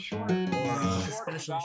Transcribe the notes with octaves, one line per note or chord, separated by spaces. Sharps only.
G#2
F#3 F#4
C#4
G#4
C#3
F#2